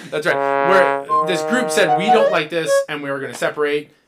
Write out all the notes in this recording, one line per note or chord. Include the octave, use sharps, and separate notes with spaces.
C#3
D#3 C6
F#5
F#5
C#5
D#5
C#5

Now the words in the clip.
That's right. Where this group said we don't like this and we were gonna separate